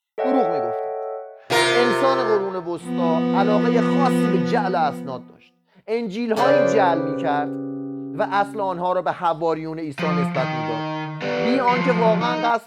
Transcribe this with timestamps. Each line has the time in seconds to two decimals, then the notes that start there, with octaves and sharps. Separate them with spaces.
0.18 A4 C#5 D#5 E5 F#5 G5
1.50 C3 F4 A#4
2.80 F3 B3
6.36 C#3 G3 G4 B4 C5 D5
9.99 F3
10.36 D#3
11.22 G3 B3
11.69 F3 F#3
12.21 D#4